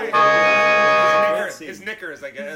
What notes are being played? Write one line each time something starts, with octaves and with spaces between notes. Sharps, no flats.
D#5 G#5 C#6